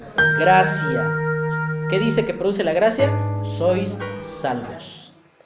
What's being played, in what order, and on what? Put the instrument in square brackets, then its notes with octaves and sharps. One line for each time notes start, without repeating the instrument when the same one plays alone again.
[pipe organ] D#3 [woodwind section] A#4 [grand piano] G6
[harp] G#2 D4 G#4 B4 C7
A#4 B4 C#6 G6